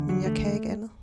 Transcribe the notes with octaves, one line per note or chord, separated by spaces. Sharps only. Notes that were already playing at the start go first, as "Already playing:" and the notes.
Already playing: E2 D3
F#3
A3